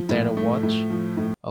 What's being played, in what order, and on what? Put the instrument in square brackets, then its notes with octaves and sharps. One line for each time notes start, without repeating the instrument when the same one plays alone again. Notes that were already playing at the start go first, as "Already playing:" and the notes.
Already playing: [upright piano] F3
A2
A3
A2
F3
A2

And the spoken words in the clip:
terawatts ou